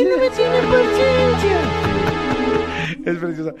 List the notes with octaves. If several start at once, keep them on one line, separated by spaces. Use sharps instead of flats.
E2 G#4 A4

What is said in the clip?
Es que no me tienen paciencia. Sí. Es preciosa.